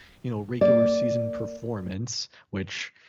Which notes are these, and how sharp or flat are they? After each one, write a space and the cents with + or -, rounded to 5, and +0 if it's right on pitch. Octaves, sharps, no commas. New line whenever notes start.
A#3 -25 D5 -5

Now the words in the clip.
you know, regular season performance, which